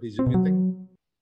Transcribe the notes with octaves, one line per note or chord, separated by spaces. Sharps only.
C4
B2
F#3